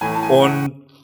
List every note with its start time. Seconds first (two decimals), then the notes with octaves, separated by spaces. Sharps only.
0.01 A2 E3 G#5
0.15 A5
0.22 G#5
0.42 F#5